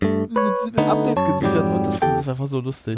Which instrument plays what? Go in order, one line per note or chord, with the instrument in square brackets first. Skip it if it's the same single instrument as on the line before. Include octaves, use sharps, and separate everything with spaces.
[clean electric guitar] G2 A3
B4 C#5
D3 A3 B3 D#4
F#2 C#5 A5
F2 G#2 F#3 G3 G4
E2 G4 A4 G5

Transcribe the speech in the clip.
mit, mit Updates gesichert wird. Das fand das war einfach so lustig.